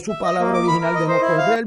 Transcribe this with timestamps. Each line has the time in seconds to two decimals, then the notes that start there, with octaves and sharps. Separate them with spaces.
0.09 E5
0.24 D#5
0.39 A#3
0.54 D6
0.67 B5
0.81 A#4
0.95 D#5
1.08 C5
1.21 E4
1.38 F5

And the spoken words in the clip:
su palabra original de no correr,